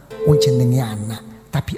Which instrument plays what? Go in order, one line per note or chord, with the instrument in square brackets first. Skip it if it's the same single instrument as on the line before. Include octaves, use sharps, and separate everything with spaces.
[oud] A3 C4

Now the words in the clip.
wong jenenge anak, tapi